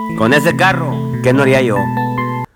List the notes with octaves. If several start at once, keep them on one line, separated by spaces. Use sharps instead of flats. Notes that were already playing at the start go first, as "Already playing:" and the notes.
Already playing: A3 B5
E3
A3
C3
C3
A3
B2
G#3
B2
B2 A5
B3 A5
B2 C6